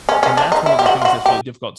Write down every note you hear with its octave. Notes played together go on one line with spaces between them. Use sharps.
C#4
C#4
D4
D#4
E4
G4
F#4
F4
F#4
G4